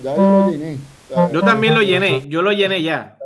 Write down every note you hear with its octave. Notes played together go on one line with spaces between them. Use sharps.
G3
F3
G3
D#3
C3
C3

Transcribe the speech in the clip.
Ya yo lo llené. yo también lo este, llené, yo lo llené ya.